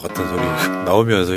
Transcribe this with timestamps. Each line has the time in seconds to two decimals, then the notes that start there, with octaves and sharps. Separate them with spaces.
0.09 G#2
0.16 F#2
0.37 B2 D#3
0.61 F#2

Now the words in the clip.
같은 소리 나오면서